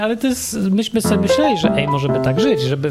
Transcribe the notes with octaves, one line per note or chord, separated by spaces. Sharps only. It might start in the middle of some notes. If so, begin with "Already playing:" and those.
F2
C5
G#5
C2
B5
C3
A4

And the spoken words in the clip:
Ale to jest, myśmy sobie myśleli, że ej, może by tak żyć, żeby